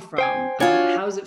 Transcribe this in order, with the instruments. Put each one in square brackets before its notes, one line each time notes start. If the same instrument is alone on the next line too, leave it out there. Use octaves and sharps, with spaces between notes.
[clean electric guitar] C5 G5 G#5
[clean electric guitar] D4 C#5 G#5 [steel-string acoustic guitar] F4 F#4